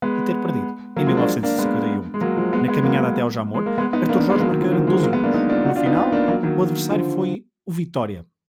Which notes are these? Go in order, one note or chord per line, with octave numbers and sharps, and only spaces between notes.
G#3 B3
F#3 A#3
F3 G#3
A#3 D4
A#3 D4
G#3 B3
G#3
F#3 A#3
F3 G#3
G#3 B3
G#3 B3
F#3 A#3
G#3
A#3
G#3 B3
B3 D#4
A#3 D4
A#3 D4
G#3 B3
F#3 A#3
D#3 F#3
D3 F3
D#3 F#3
F3 G#3
G#3
F#3 A#3
G#3 B3
A#3 D4
B3 D#4
D4 F4
D#4 F#4
D4 F4
B3 D#4
D4 F4
A#3 D4
F#3 A#3
D#3 F#3
D3 F3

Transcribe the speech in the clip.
e ter perdido em 1951. Na caminhada até ao Jamor, Artur Jorge marcara 12 golos. No final, o adversário foi o Vitória,